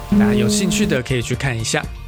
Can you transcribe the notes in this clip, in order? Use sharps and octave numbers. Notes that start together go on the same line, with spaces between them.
G#3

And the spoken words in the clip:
大家有兴趣的可以去看一下。